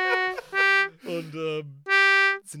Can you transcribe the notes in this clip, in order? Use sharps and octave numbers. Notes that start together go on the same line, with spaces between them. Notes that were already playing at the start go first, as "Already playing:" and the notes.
Already playing: F#4
G4
G4